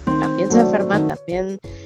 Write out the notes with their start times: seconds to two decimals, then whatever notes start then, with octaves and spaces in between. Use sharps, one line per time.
0.07 D#3 C4
0.50 F#3 A3 D4
0.93 D#3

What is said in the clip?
también se enferma, también